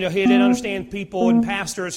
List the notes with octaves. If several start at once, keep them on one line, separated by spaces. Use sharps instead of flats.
B3
A#3